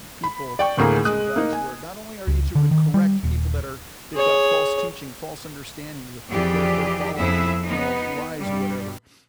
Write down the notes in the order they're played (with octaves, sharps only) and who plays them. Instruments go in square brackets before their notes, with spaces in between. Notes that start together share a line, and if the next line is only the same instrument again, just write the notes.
[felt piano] B5
D5 G5 C#6
D2 A2 A#3 G#4 A#5
G#3 D#6 F#6
A#3 D#4
G#5
[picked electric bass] C#2
D3
D#3
G3
D#1
[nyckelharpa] G#4 C#5
[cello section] F2 E3 G4 G#4 D5
F2 B3 E4 G#4 E5
B3 D#4
G2 G3